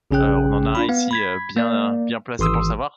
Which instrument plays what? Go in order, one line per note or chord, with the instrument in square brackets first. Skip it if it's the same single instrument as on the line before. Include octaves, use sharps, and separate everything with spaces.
[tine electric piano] A#1 C#3 C#4 G#4 G5 F#6
D4 F4 B5
B3 F5
B5 G#6 B6
A#3 D5
G#1 E3 C6 D#6 E6